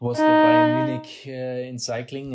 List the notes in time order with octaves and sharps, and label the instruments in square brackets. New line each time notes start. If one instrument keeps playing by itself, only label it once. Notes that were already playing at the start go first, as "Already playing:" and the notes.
[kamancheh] D#4